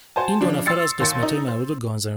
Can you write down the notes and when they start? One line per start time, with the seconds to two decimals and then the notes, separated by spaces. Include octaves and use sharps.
0.16 F#4 C5 G#5 A5
0.41 C#3 F3 D4
0.66 C6 E6 A6 C7 C#7
1.00 D#2 C6 A6 C#7
1.23 D#4
1.48 C5